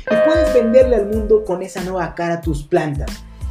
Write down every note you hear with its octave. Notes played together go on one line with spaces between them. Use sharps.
C5 D#5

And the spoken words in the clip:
Y puedes venderle al mundo con esa nueva cara a tus plantas